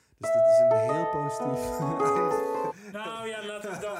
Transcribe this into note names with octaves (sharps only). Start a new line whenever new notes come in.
E5
A4
D#5
B3
C#4
G#4
B4
A4
C5